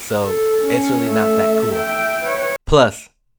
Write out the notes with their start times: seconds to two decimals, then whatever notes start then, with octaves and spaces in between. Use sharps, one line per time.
0.22 A4
0.62 C#4
1.06 A3 E5
1.73 E5 G5
2.22 B4 C#5